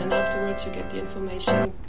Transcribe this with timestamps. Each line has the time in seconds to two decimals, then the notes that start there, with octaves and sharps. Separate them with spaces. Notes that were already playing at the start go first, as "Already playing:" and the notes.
Already playing: G3 C4
0.11 C5 E5
1.47 A2 G3 B3 C5 E5